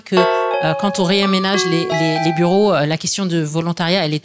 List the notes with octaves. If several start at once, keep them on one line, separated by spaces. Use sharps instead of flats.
F#4 A#4 C5 E5 A5 C#6
C#5 G#5
D6
F#4
E5 G#5 B6
G5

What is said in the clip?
que euh, quand on réaménage les, les, les bureaux, euh, la question du volontariat, elle est